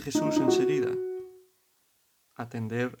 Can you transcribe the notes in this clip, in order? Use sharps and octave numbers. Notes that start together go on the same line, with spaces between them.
D#4
D#4
D#4
F#4